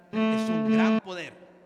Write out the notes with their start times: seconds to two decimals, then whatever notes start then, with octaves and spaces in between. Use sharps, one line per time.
0.14 A3
0.68 A3